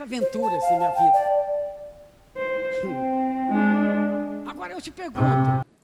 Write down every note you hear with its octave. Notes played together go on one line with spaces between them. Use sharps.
C5
A5
F5
A5
G5
D5
C5
C4
G#3 D4
C3